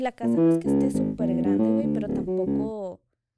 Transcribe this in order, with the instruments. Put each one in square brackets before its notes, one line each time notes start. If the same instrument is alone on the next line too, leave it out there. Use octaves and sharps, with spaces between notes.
[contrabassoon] A#2
E3
C#2
G#1
E2
G2
A2
D2
D1
F#3
C#2